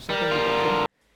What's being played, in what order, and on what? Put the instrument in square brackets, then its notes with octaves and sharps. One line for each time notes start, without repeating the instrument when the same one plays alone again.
[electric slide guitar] G3 [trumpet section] A#4
[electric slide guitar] F4
D3